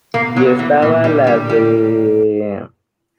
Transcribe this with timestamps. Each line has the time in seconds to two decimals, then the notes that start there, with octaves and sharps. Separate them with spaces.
0.14 B2 A#3
0.36 F#3 B3
0.59 E3 A#3
0.82 A#2 E3
1.04 D3 G3
1.26 G3 A#3
1.49 G3 A#3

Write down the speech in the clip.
y estaba la de...